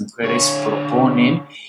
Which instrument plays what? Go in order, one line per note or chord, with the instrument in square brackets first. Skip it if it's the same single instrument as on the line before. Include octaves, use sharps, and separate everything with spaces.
[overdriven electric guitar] D3 C#5